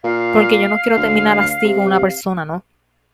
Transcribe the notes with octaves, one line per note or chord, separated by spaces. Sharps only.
A#2 F5
D2
C3